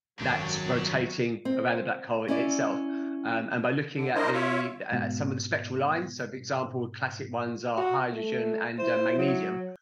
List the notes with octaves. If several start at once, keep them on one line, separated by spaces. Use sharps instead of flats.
G#1 F#2 F#3 G3 D4
C4
C#4 E4 D5
D3
D4 E4 A#4 C5 D#5
F4 C#5 E5
G#2 B2
F#4
A3
E4 C5
F#3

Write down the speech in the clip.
that's rotating around the black hole itself. Um, and by looking at the at some of the spectral lines, so for example, classic ones are hydrogen and uh, magnesium,